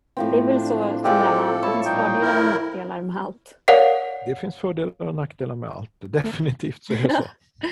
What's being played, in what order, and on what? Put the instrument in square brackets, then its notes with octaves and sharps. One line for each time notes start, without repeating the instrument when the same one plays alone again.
[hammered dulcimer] A2 F3 C4
[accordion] D4
[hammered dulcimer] F3 D5 E5 [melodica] G#3 C4 G4 [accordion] A4
[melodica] E4 A5 [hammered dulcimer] C#5
[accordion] A#2 G3 A#3 [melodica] D#4 G5
[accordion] E4 A#4
[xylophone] A#4 C#5 D5 F5 F#5 C7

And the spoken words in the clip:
Det är väl så som det är med allt. Det finns fördelar och nackdelar med allt. Det finns fördelar och nackdelar med allt. Definitivt så är det så.